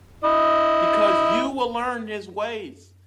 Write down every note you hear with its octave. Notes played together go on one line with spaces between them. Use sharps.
E4 D#5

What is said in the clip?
Because you will learn his ways